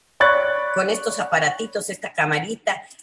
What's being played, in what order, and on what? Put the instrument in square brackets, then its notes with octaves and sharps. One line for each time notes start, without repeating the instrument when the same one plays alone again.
[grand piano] C#5 D5 B5 C#6 F#6 A6